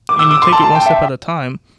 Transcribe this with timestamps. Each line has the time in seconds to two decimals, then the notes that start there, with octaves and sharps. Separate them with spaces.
0.09 D6
0.19 E6
0.31 D6
0.42 C6
0.52 A5
0.64 A5
0.75 G5
0.86 E5